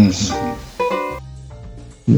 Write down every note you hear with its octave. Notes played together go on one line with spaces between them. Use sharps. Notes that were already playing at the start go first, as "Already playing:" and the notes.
D4 G4 A#4
B4
D4 F#4 B4 C5